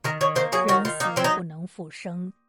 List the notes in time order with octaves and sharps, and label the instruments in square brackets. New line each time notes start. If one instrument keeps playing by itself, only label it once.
[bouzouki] D#3 A#4
D#3 C#5
A#3 C5
F#3 G#4
D#3 F#4
D#3 F4
A#3 D#4
F#3 C4
D#4